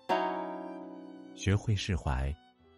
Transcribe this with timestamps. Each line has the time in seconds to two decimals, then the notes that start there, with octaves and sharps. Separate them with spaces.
0.09 F#3 C#4 D#4 E4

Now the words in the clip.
学会释怀，